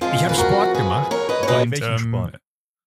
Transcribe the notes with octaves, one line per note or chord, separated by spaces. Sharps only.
F2 F3 G#3 F4 G#4
B4
F#4 A#4
G#4 B4
A#4 C#5
B4 D#5
C#5
C#3 F#3 B4 D#5